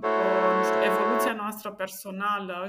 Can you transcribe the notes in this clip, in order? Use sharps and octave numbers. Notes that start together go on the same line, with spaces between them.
A3 E4 F#4 A4 C5 C#5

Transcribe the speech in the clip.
uh, nu știu, evoluția noastră personală